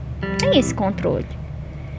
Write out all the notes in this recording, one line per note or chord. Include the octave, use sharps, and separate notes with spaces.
F2 G3
C3 E3
F2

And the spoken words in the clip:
tem esse controle.